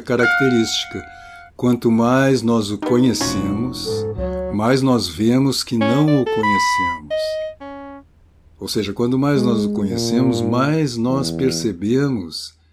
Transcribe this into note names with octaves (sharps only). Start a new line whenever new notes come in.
F5 F#5
G3 B3 D#4
F1 C#4 F4 F#4
G#2 A4
C#2 F#3 C#5
C#4
D5
A4
B5
D#5
C#4
G#3
A#2
E2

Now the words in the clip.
característica. Quanto mais nós o conhecemos, mais nós vemos que não o conhecemos. Ou seja, quanto mais nós o conhecemos, mais nós percebemos,